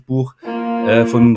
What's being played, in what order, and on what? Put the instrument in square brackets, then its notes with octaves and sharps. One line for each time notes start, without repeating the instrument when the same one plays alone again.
[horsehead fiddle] A#3 F4